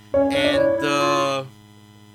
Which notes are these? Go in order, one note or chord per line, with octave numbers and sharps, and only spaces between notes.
C#4 C#5
D4 C#5
D5
E4 C#5
E4
F4